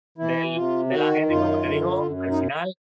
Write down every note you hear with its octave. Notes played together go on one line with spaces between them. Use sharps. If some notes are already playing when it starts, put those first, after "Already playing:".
E3 E4
C3 F4
D#3 F#4
F#2 F4
D3
F#2
D#4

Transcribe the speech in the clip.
del, del ADN. Como te digo, al final